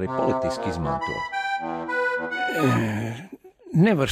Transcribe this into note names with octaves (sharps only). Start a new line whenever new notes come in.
C3
C3
A#2
E3
B5
G5
E2
B4
E2
F#5
D#6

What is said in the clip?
arī politiski izmanto. Nevar